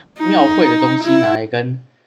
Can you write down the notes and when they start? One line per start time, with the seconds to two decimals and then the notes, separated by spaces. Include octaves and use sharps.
0.18 D#4
1.04 E4